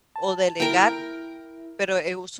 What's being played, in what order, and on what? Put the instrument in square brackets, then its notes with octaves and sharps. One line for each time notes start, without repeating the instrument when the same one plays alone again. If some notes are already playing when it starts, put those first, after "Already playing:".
[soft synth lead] A5
[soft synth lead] E4 [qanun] A#4 G5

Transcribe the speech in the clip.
o delegar, pero es